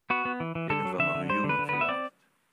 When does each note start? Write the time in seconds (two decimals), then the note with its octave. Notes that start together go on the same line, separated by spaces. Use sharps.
0.10 B3 F#4
0.25 B3
0.40 E3
0.55 E3
0.70 D3 A4
0.85 F#3
0.99 D3 E5
1.15 D3
1.29 G3 C5
1.44 D3
1.49 B4
1.59 D3
1.69 B3 B4
1.81 E5
1.89 C4 D5